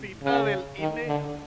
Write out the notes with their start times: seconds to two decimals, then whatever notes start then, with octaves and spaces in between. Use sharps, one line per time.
0.22 C#3
0.79 D#3
1.07 D3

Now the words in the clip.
Cita del INE,